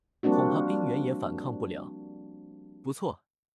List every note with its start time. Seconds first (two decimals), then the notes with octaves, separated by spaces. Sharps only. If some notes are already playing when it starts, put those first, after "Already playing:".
0.23 F3 G3 A#3 C4 D4 F#4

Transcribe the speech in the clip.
恐怕冰原也反抗不了。不错，